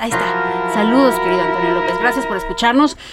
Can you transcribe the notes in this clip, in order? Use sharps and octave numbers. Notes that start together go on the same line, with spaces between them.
F3 F#3 E4 F4 A#4